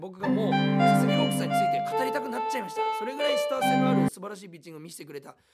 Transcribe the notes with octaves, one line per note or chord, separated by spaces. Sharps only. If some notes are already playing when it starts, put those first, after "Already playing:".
D3 G3 C4 A5
G5
F5
D5
F5
A4
A4
A4
D5
D3 G3 C4 G5